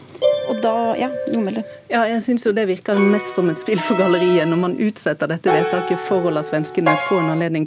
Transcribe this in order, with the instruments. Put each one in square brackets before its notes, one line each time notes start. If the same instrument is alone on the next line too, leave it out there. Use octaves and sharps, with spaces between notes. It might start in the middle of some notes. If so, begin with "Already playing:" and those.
[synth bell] C5 D5
[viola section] F#4 [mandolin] B4 D#5 C#6
[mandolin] D#4 [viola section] E5
[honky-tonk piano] F#4 A4 G5 G#5
C#5 F5 G#5 C6 C7